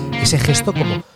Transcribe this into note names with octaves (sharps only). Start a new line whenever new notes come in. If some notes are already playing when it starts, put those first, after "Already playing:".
Already playing: D#2 C#3 F3
A#3
A#3
D#3
F3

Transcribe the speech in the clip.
ese gesto como